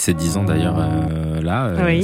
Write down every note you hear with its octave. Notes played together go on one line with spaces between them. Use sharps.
C#4
G#2
F#3
G#2
C#4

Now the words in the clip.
ses 10 ans d'ailleurs euh, là, euh, Oui.